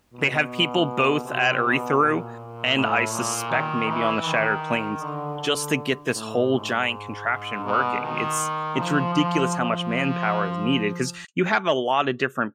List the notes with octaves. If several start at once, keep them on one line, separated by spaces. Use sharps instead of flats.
B2
C3
B2
A#2
A2
A#2
D#3
E3
D#3
D3
D3
A2
G#2
B2
D#3
F3
F3
F3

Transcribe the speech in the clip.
They have people both at Urithiru and I suspect maybe on the Shattered Plains just to get this whole giant contraption working. It's it's ridiculous how much manpower is needed because you have a lot of different